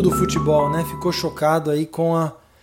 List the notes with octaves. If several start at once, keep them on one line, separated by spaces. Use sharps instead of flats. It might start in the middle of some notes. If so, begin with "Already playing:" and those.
Already playing: D2 C#3 G3 B3
E6
C#6
B5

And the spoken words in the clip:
do futebol, né, ficou chocado aí com a,